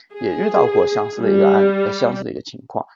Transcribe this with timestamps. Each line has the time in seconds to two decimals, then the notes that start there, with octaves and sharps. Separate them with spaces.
0.13 G#4
1.19 G3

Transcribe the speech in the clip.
也遇到过相似的一个案，呃相似的一个情况。